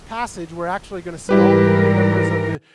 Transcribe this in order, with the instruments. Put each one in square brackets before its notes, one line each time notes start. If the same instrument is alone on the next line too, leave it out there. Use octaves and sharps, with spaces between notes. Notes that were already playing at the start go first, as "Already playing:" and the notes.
[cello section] G#2 E3 A#4 [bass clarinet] G3 [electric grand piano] E4 G4 B4